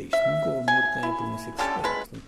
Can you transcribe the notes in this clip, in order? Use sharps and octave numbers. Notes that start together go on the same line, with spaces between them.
E5
G#5
E4
D3 C#4 G4 A4
G#3 B4